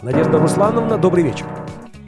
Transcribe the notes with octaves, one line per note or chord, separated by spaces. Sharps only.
B1 G2 B2 D#3 F#3